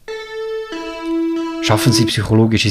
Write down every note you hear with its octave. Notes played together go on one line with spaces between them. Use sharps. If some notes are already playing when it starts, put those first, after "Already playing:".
A4
E4
E4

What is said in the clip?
Schaffen Sie psychologische